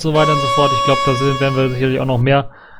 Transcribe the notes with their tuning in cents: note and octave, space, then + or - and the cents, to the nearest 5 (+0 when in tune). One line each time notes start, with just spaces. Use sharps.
C#5 +10